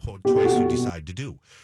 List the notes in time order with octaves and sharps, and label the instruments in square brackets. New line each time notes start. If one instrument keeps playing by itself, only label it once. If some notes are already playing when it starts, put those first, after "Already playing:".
[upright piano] B2 G4
A4
F#4
B2